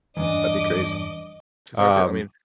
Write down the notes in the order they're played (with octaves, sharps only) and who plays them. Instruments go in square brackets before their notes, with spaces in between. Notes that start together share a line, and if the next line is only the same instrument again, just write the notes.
[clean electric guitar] E2 G2 D4 [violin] D#5 D6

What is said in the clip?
that'd be crazy they- I Um, mean,